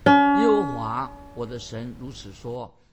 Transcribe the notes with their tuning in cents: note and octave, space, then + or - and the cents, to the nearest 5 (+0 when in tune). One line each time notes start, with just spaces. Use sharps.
C#4 +40